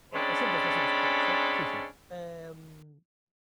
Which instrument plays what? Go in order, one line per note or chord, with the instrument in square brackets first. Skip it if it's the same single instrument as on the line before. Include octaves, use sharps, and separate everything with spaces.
[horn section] C3 G#3 C#4 D4 A4 B5